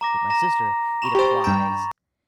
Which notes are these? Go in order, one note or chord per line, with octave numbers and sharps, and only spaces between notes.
A#5 D6 A#6
A#5 A#6
B5 C#6 E7 F7
G4 C5 C#6 A6
G2 G5 A#5